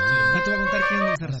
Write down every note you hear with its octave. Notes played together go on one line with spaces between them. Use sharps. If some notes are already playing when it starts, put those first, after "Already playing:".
Already playing: C5
C#5
D5
D#5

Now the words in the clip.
sí, Ah, te voy a contar quién es Montserrat.